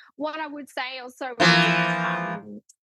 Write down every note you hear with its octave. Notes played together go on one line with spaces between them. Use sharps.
E3 F3 A#3